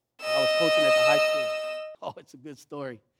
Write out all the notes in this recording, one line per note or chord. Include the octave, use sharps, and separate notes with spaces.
D#5 E6